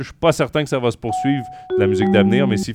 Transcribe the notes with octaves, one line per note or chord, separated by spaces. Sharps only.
F#5
F#4
G3